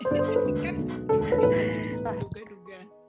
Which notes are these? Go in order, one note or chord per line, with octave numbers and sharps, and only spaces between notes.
C5
G1 G2 D3 D5
C5
A4
B4
E1 D2 D3
B1 B2
E1 D2 D3 A4
A4
B4
A4
B1 A2 E3 B4